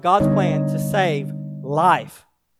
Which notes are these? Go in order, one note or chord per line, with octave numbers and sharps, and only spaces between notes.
D3 G3 B3 D#4 C#5 D#5